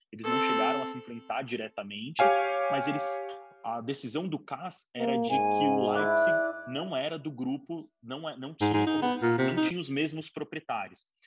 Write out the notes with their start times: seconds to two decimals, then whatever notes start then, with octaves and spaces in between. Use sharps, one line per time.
0.24 C4 A4
2.19 G4 C#5 F5 G#5
4.98 A#3
5.30 G#2 G#5
5.95 E4 D5 F#6
8.61 G#2
8.73 G#2
8.86 D#4
9.02 B3
9.22 A#2
9.38 C3
9.57 D#4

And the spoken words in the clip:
Eles não chegaram a se enfrentar diretamente, mas eles a decisão do CAS era de que o Leipzig não era do grupo, não, é, não tinha como não tinha os mesmos proprietários,